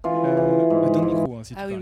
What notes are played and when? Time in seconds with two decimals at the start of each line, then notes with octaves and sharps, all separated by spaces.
0.04 E3 F4
0.37 E3
0.70 G#2
1.02 E3